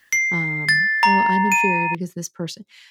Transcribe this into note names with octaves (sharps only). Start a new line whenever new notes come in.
C7
A6
A#5
D#7